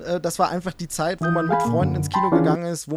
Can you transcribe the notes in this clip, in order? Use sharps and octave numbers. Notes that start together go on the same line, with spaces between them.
E3 E4 D#6 G6
G#4 F5 G#5 B5
A#2 A#3
F#2 D3
G5 A5 B5 C6
E3 C#4 D4 E4 F4 G#4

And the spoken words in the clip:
Äh, das war einfach die Zeit, wo man mit Freunden ins Kino gegangen ist, wo